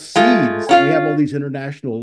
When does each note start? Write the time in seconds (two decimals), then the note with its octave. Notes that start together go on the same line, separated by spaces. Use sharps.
0.16 G#3 A3 F4
0.69 C#4 F4 F5